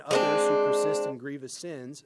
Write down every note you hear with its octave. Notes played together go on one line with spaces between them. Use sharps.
G#3 C4 D4